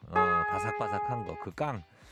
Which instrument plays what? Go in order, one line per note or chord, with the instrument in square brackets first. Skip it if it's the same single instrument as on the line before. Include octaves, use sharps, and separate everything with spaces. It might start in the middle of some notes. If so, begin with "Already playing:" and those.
[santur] G#4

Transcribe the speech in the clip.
어, 바삭바삭한 거. 그 깡.